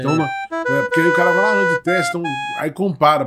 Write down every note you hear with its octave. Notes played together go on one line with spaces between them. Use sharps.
E6
G5
E4
B4
B4
F5
G#5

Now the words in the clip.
Então, não- né, porque aí o cara vai lá, noite de teste, então, aí compara.